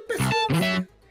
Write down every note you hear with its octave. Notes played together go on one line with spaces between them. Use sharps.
C2
A5
C3 E3
F#3 E5